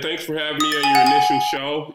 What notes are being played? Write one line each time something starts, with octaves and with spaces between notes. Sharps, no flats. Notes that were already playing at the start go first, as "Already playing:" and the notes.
D#6
A6
G#5
F#5
G#5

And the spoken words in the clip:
Thanks for having me on your initial show.